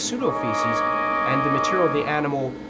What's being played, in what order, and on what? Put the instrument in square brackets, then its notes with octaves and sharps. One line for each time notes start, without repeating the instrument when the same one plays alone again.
[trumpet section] A#4 C#5 D#5 G#5 C#6 D6